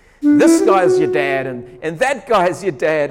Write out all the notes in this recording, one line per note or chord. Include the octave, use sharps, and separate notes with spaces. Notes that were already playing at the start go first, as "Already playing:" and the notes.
D4
E4
G4
F#4
F4
F#4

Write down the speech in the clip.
This guy's your dad, and, and that guy's your dad.